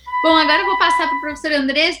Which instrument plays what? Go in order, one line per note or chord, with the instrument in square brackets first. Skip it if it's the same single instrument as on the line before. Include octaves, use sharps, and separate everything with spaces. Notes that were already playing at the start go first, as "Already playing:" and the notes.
[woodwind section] B5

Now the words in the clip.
Bom, agora eu vou passar para o professor Andrés.